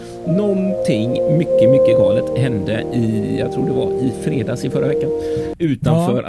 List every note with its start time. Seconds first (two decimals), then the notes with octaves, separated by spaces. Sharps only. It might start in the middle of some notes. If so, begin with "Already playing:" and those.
Already playing: A#2 F3 A#3
0.24 D#5
0.65 C5
1.05 C5
1.46 D#2 D#3 G3 D#4 C5
2.27 A#4
2.69 F4
3.09 F2 D#3 G3 G4
4.72 F2 F3 D#4 A#4
5.12 A#4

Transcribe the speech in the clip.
Någonting mycket, mycket galet hände i, jag tror det var i fredags i förra veckan, utanför ja.